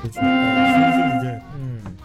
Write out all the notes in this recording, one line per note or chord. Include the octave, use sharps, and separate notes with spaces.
C4 F5